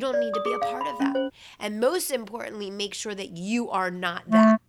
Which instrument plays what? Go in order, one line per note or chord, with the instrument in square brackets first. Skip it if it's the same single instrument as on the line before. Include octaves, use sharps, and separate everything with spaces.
[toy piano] D5
D#6
G#4
F5
B5
C#4
C5
[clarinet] A3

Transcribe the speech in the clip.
don't need to be a part of that. And most importantly, make sure that you are not that,